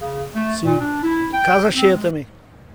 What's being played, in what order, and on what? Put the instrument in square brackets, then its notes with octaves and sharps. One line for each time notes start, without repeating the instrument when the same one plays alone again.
[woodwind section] C#3
A3
A#2
D4
E4
G5
C4
G#3